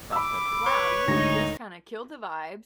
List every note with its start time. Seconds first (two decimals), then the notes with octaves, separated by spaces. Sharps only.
0.12 B5 D6 E6
0.66 B4 C#5
1.08 D2 G#2 D#4 A#6